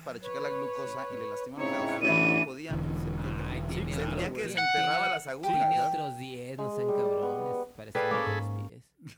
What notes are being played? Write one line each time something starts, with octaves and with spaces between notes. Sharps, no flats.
B4 C#5
C#3 C4 D#4 E4 C#5
A1 E3 D4 E4 F#4 D5 D#7
E1 D3 E3
F#5
G4
G#3
G3
D5
B3
G#4 A4 B4 D5 F5 G5 B5
A#3 C#4 D6
G#2